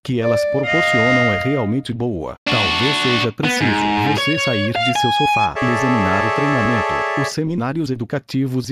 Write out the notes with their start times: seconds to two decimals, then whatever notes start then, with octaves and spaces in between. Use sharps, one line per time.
0.23 D5
0.65 D#5 F5
2.47 D4 F#4
3.44 B3
3.61 G#2
4.18 C#5
4.76 F5
4.96 G#5
5.56 G#4 A4 C#5 D5 E5 A5